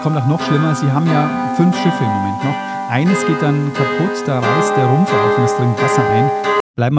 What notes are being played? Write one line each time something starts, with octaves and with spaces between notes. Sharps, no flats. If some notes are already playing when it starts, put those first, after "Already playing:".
Already playing: C4 D#4 B4
C3 F3 B3
C3 F3 B3
G3 D4 G4
G3 D4 G4
B3 D#4 G#4 C5
B3 D#4 G#4 C5
G#3 D4 G4 C5
G#3 D4 G4 C5
G#3 D4 G4
G#3 D4 G4